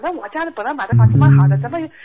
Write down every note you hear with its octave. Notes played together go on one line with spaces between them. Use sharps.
A#2
G#2
C#3